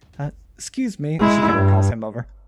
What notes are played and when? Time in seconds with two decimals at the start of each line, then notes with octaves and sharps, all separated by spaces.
1.19 G#3 E4
1.53 G2